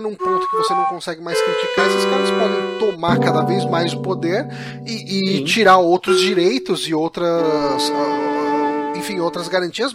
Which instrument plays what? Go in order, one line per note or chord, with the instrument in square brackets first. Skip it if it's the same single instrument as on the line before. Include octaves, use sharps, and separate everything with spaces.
[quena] F#4 [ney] C#6
[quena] A4
G5
[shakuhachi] A4 [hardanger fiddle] B4 [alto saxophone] C5
[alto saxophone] G3 [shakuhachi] F#4 [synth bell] G4 C6 F#6
[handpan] C#3 G3 A#3 B3
[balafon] F#4
[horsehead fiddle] D4 A4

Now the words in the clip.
num ponto que você não consegue mais criticar, esses caras podem tomar cada vez mais o poder e, e tirar outros direitos e outras. Uh, enfim, outras garantias